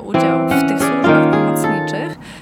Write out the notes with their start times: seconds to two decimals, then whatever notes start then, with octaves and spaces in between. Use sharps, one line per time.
0.14 E3 C4
0.51 C#4 F#5
0.80 C#4 G#4 D5
1.04 D#3 A#3 F4
1.33 G#4
1.64 A4